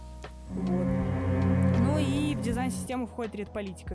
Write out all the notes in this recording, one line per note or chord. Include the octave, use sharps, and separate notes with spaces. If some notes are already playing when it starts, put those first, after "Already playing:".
F#2 C3